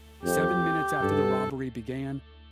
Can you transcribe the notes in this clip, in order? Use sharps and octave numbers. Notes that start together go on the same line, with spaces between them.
F2 G4
G2 A4